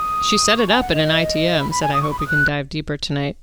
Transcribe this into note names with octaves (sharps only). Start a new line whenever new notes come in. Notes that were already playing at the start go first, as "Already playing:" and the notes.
Already playing: D#6
C#6
G#5
F#5
D#5
B5
B5
G#5
D#6
C#6
B5
D#6
F#6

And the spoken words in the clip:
She set it up in an ITM, said, I hope we can dive deeper tonight,